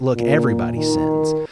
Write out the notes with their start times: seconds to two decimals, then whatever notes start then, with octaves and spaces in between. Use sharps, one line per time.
0.15 A#2
0.77 D#3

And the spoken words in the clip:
Look, everybody sins,